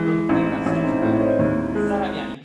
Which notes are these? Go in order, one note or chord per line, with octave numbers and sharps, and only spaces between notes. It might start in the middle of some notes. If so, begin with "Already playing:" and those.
Already playing: E3 G#3
A1 C4 D#4
A1 C#4 E4
C4 D#4
A2 C#4 E4
C#5
C5 D#5
D#2
G#3